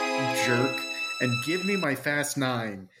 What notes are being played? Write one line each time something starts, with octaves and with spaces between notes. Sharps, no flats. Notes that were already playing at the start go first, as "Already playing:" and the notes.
Already playing: C4 E4 G#4 D#6
E6